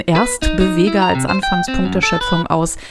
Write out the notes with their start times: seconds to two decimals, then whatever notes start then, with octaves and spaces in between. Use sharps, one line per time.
0.16 B4
0.42 D#4
0.61 D#4
0.87 E4
1.02 A#5
1.15 C3
1.29 C5
1.43 G5
1.68 C4
1.85 F#2
2.03 A4
2.21 B4